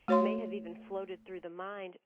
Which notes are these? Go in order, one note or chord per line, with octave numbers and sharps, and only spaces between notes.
A3 F#4 C#5 F5 C6